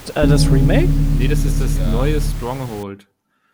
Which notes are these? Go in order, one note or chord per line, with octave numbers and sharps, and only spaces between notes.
D1 D2 D#3 C#4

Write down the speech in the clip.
äh, das Remake? Nee, das ist das Ja. neue Stronghold.